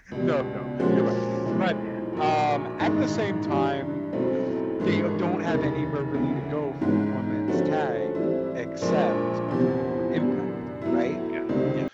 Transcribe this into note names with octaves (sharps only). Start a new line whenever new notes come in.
C#2 B2 G3
A#2 F3 G#3 C#4 F#4
B1 A2 F3 G#3
A#1 A#2 F#3
A1 G#2 D#3 G#3
G2 E3 G3
B1 A2 F#3 A3 C4
G#1 G2 E3 G#3
F1 D#2 C#3
D2 C#3 E3
G#2 E3 G#3 C#4
D3 F3 A3 C#4 F#4
E3 G3 C4 E4
A#1 A#2 F3 G#3
E2 C3 F3
F#2 D3 G3 B3
A2 F#3 B3 E4
C#2 C3 D#3 G3 C4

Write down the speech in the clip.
No, no, you're right. But um, at the same time, they don't have anywhere really to go for women's tag except for Impact, mm. right? Yeah. Yeah.